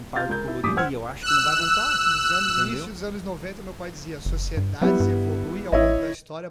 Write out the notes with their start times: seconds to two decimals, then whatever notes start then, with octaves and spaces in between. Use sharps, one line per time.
0.15 C3 F4 F5 G6 A6
0.29 C#2 A#4 G6
0.47 E4
0.63 A1 A#2 G3 D6 D#6 B6
0.77 C5 F#5 E6 F6 G#6
1.22 E6 F#6
4.25 F#1
4.57 G2
4.81 F#3 G3 B3 E4
5.00 G2
5.72 A1 E4 C#5 D#5